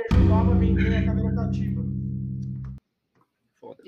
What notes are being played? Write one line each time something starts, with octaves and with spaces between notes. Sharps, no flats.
C2 F#2